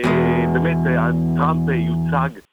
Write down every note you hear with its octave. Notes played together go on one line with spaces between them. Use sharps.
E2 B2 G#3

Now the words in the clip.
באמת אה, טראמפ אה, יוצג